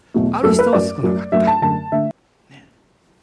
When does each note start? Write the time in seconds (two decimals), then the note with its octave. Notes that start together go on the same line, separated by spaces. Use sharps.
0.14 E2 B2 F#3 A3
0.43 F#2 F#3 A3 A4
0.59 B4
0.73 F#2 F#3 A3 D5
1.03 F#2 F#3 A3
1.32 F#2 F#3 A3 E5
1.47 A5
1.62 F#2 D3 A3 A5
1.92 D3 A3 E5